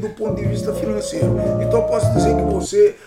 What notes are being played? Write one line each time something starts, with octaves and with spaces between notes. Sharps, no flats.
D5
A#1 A#2 F3 G#3 C#5
C#5
C5
C5
A#1 A#2 F3 G#3 C#5
D#5
D5
D#5
E5
E5
D2 D3 F3 A3 F5